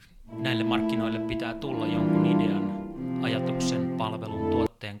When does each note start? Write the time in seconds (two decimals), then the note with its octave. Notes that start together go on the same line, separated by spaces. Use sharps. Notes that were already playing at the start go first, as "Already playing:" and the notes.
0.26 A#2 A3 E4
1.59 E3 G3 A#3 D4 F4
2.94 C3 F3 C4
4.27 F2 D3 A3 E4 A4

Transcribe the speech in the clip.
näille markkinoille pitää tulla jonkun idean, ajatuksen, palvelun, tuotteen